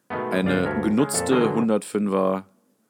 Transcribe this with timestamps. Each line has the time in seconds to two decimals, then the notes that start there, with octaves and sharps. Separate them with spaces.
0.10 B2 D#3 G#3 A3 B3
0.44 G1 C#2 D5 F5
0.64 D2 G2 F3 A#4 C#5 E5
0.98 C#3 G#3
1.14 F2 A#2 A4
1.30 B2 D3 E3 F#3 G#3 A3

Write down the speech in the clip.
eine genutzte 105er